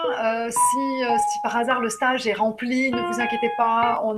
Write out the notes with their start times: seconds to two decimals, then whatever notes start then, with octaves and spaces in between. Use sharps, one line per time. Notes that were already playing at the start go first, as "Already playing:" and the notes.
0.04 B4
0.56 B5
1.09 G#5
1.71 D#6
2.93 F4
3.21 G#5
3.83 A4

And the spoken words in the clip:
Euh, si, euh, si par hasard le stage est rempli, ne vous inquiétez pas, on